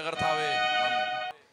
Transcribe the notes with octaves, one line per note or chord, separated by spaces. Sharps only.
D#5 F#5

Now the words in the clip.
കർത്താവേ നന്ദി.